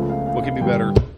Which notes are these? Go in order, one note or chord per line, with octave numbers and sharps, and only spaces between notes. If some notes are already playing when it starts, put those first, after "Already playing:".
Already playing: C#2 C#3 F3 A3
F5
F5
F5
G2 D3 G3 G5